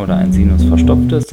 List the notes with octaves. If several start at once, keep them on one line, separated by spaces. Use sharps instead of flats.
F#3
D#2
B3
B2